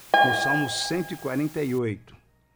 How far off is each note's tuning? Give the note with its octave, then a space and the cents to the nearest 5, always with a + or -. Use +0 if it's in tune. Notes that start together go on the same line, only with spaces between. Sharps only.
G#5 -35